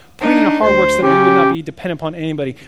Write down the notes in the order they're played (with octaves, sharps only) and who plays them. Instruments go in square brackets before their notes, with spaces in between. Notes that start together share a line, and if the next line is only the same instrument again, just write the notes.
[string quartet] D4 D#4
D2 C5
[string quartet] C#3 C#4 [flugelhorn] G4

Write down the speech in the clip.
putting in hard work so that we would not be dependent upon anybody.